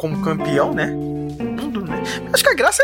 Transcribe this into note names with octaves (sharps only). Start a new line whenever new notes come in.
G3
D3 F4 E5
G#2 A#3
F2 B2 C4 A4 A#4 A5